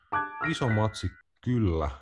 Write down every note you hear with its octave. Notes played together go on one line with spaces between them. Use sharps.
A5 D6 F#6 G#6
E6 F6 A#6 D7
F#6 B6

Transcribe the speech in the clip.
iso matsi kyllä.